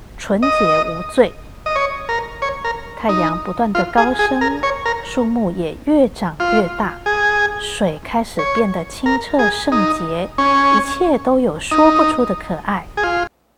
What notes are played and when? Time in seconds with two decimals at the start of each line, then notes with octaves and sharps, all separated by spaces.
0.43 D#5
1.66 D#5
1.76 C#5
2.09 A#4
2.42 C#5
2.64 A#4
3.09 D#4
3.75 F4
3.97 G#4
4.19 G#4
4.41 A#4
4.63 C#5
4.86 A#4
6.40 F4
7.06 G#4
8.39 C#5
9.06 A#4
9.39 G#4
9.72 D#4
10.38 C#4
11.71 D#4
12.97 G#4
13.04 F4